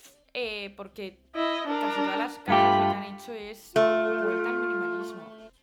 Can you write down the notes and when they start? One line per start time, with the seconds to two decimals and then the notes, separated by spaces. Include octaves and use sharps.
1.36 E4 D#5
1.67 D4 A#4
2.48 G2 A3 F4 G4 B5
3.76 A3 F4